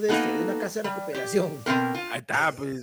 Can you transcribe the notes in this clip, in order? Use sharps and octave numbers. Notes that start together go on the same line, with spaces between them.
A#3 B3 D#4 F#4 A4
G3
G4
B2 G#3 C4 A#4
F4